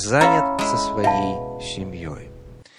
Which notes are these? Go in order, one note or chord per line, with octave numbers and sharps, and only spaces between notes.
C#4 E4 A4 F5 A#5
G#3 E4
B2 E5 F5 A5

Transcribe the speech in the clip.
занят со своей семьей.